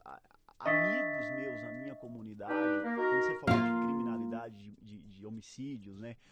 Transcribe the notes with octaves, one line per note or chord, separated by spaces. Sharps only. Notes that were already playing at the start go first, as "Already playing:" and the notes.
D4 D#5 E5 C#6 A6 B6
D4 D#4 G4 B4
A#3
D#4 F#4 A#4
A#3 F4 F5